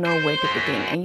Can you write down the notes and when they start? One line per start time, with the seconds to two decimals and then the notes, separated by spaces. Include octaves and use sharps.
0.06 C5
0.44 F#2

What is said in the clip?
know where to begin and